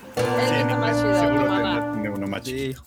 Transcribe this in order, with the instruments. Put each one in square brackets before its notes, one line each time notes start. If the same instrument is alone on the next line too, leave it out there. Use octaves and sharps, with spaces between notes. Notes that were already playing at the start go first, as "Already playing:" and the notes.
[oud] A#2 B3 [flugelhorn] D4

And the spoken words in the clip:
Él Sí, está más chido, tu seguro mamá. tendrá uno más chido.